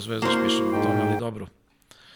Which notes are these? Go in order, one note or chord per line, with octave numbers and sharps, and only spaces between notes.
A#3 E4 F#4 C5
G#2 G5